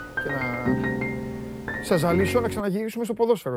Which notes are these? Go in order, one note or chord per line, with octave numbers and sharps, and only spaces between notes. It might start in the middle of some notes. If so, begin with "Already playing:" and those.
Already playing: D#6 F#6
G6
A#6
C7
C7
D2 C3 G3 A#6
A#6
C7
A6
A#6
A#6
F#1 F#2 F#3 C7
A#6
C7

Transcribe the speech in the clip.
και να σα ζαλίσω να ξαναγυρίσουμε στο ποδόσφαιρο.